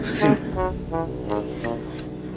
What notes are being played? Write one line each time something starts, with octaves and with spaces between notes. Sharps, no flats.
G#3
F#3
E3
G#2
A#2